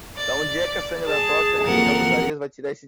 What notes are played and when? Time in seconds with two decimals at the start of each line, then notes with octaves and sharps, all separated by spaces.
0.16 D5
1.07 G#4 A5
1.63 F2 E3 A#3 A#4 F#5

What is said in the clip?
Da onde é que a Sanga da Toca, a região das areias, vai tirar esse